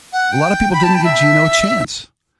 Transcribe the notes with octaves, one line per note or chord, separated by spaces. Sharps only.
F#5
G5
B5
A5
G5
E5